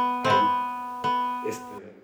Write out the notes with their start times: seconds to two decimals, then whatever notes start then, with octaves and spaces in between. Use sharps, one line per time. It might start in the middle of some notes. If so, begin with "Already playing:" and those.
Already playing: B3
0.25 C4
0.30 B3
1.04 B3